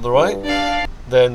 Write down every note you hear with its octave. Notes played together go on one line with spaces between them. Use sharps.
G2
D4 D5 F5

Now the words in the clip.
the right, then